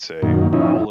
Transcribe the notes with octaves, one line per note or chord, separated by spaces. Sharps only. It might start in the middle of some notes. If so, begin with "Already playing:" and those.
F#2 A#2 D#3
F3 C#4 D#4 E4